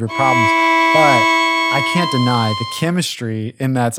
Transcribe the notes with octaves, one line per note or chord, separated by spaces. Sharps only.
E4 C#6
C6